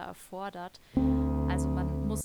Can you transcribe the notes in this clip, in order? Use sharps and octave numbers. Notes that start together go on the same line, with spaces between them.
D2 C4